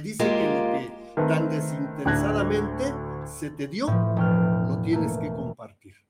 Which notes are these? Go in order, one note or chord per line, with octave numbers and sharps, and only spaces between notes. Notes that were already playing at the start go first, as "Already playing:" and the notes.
G#3 A#3 F4 G4
D#3 A3 C4 B4
D2 A2 D4 F#6 G#6 A#6
A2 F3
E1 G5 F6
A3 A#3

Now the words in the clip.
dice que lo que tan desinteresadamente se te dio, lo tienes que compartir,